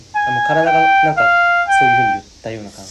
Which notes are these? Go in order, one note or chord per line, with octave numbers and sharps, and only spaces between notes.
G#5
G5
F5
G5